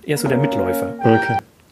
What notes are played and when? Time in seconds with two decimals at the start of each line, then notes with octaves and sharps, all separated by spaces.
0.17 A#3 C#4 A#4
1.01 G4 G#4 A#4 G5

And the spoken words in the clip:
Eher so der Mitläufer. Okay.